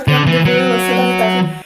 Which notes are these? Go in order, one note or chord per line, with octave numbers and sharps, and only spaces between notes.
D3
E3
F#3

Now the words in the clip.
прям дивилася, так, вони так. такі